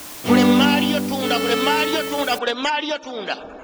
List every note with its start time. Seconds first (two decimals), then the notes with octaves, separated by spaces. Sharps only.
0.25 G2 B3
1.21 C#4 A4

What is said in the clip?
gule maali yo tunda gule maali yo tunda gule maali yo tunda